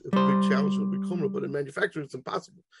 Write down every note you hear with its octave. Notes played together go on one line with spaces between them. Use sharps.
G3 C5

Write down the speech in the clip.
big challenge and a big chumrah. But in manufacturing, it's impossible.